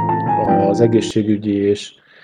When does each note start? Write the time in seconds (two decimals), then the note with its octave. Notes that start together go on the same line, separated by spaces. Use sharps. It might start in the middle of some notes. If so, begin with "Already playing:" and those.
Already playing: A2 E3 A#5
0.09 A5
0.28 G#5
0.46 G#2 F3 G5